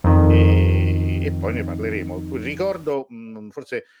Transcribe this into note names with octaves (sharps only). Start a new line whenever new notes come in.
F2 D#3